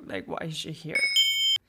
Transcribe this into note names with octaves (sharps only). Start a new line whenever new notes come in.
C#7
G7